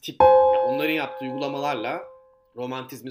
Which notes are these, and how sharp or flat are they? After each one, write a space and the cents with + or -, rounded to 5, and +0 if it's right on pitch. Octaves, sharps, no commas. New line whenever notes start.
C5 -10 G#5 +15